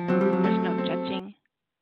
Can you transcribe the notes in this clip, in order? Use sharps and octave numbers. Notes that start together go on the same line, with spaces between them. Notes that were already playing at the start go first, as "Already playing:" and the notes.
Already playing: F3
F#3 C4
G3
F#3
A3
C4